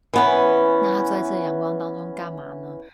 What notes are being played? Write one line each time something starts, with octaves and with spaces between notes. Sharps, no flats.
E3 B3 C#4